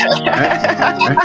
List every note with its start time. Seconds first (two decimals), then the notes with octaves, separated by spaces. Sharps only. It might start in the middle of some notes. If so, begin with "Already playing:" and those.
Already playing: F#3 A#3 F5
0.10 D#3
0.27 A1 E5 F#5
0.44 A1 F5 G5
0.62 G#2
0.78 C#3 F5 G5
0.97 F#3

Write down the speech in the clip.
All right? All right?